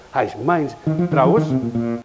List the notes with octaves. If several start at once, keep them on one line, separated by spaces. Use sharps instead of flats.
D#3
F3
D#3
F3
D#3
C3
A#2
A#2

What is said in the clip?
Hij is mijn... Trouwens,